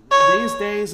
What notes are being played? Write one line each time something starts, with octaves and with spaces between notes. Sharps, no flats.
C#5